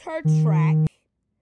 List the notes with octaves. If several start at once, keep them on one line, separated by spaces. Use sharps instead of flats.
D#3